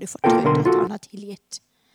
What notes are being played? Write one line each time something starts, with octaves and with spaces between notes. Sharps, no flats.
A#3 C4 F4 A4 A#4 G5
B1 D3 A#4 C6
F4 F#4 A4